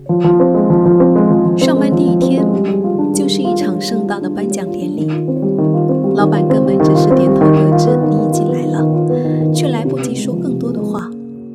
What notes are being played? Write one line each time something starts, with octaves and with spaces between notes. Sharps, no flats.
F3
F3
C4
G#3
F3
F3
C4
G#3
F3
F3
C4
G#3
F3
F3
C4
G#3
G3
G3
F4
D4
G3
G3
F4
D4
G3
G3
F4
D4
G3
G3
F4
D4
D#3
F4
C4
G3
D#3
F4
C4
G3
D#3
F4
C4
G3
D#3
F4
C4
G3
D#3
D#3
F4
B3
D#3
D#3
F4
B3
D#3
D#3
F4
B3
D#3
D#3
F4
B3
C3
B3
G#3
F3
C3
B3
G#3